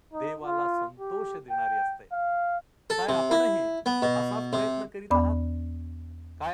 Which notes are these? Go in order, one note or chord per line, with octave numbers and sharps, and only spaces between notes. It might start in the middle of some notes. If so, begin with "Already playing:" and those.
D#4
F4
G4
G5
F5
A4
C3
E4
B3
B2
C3
E2 B3 D5 B5 D6